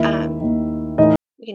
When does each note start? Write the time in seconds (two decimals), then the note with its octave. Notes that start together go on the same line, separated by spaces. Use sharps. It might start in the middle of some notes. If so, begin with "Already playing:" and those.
Already playing: D#2 D#3 E4 E5
0.41 D#2 D#3
0.98 A2 E3 D#4 D#5